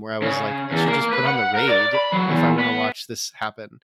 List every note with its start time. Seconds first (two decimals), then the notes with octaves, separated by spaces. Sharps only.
0.22 C#3
0.72 E2
0.88 A#3
1.13 B4
1.26 F#5
1.56 A#4
1.69 D5
1.95 B5
2.13 F#3
2.29 E2
2.59 B3